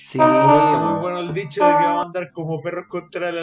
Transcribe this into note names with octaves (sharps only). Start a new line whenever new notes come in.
D#4
D4
D4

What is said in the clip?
tampoco está muy bueno el dicho de que va a andar como perros contra la